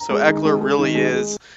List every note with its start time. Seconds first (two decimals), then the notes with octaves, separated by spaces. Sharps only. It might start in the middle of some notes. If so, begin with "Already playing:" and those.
Already playing: A#5
0.10 G#3
0.27 D#3
0.44 G#3
0.61 G#3
0.79 D#3
0.95 G#3
1.12 G#3